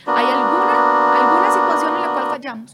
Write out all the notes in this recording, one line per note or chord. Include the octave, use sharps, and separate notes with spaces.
A#3 B3 D4 F#4